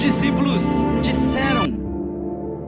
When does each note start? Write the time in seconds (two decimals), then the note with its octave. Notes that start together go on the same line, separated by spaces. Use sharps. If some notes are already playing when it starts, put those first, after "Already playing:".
Already playing: D2 C3 F3 A#3 D4
0.45 D2 C3 A#3 D4
1.33 F2 D3 D5